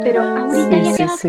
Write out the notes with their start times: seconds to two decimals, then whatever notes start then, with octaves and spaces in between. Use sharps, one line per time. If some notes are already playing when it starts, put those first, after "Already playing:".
Already playing: A3 D#5
0.13 F#4
0.51 G#3 C5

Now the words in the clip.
Pero ahorita Sí, ya, sí, ¿qué vas sí.